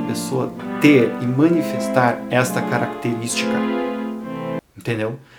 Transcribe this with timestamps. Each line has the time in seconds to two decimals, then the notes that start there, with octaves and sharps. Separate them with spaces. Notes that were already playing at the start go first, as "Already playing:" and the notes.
Already playing: A2 F3 A#3 D4 F4
0.59 B2 G3 B3
1.49 G#3 C4 E4
2.40 F#3 A3 D4 F4 G#4
3.29 A3 C4 F4 G#4 B4
4.20 C3 E3 A3 C4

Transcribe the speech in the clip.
pessoa ter e manifestar esta característica, entendeu?